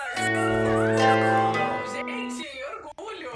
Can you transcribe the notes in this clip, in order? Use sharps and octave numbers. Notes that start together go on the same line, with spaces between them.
A2 F#4
F4 G4 C5
B3